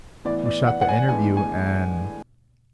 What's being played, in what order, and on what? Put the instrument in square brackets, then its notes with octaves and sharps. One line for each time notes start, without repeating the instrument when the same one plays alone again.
[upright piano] A2 E3 B3 D5
D5
F#5
F#5
G#5
A2 E3 G#3 B3 D4 G#5
G#5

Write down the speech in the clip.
We shot the interview and